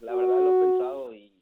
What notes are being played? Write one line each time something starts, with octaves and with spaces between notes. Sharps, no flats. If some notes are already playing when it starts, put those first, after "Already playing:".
F#4